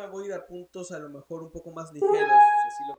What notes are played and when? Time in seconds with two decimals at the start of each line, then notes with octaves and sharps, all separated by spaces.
2.01 G4
2.07 G#4
2.13 A4
2.19 G#5